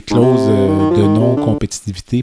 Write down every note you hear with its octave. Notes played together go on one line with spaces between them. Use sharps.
G#2
C3
D#3
D#3
F3
D#3
C3
D3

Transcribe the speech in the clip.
clauses euh, de non-compétitivité